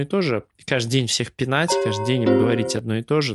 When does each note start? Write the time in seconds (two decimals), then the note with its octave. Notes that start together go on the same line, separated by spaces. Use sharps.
1.68 G4 C#5 A#5
2.26 C4 F4 G4 C5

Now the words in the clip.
и то же, каждый день всех пинать, каждый день им говорить одно и то же,